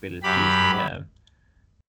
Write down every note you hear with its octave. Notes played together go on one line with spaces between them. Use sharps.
F#2 G4 B5